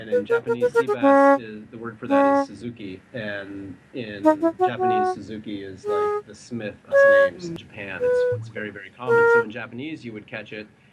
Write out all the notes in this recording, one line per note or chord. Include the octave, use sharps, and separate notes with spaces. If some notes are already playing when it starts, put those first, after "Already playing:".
B4
A#4
A#4
B4
A#4
G#4
C#4
C#4
D#4
E4
F#4
F#4
G#4
C#5
B4
A#4